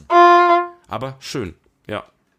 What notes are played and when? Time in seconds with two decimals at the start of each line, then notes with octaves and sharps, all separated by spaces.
0.12 F4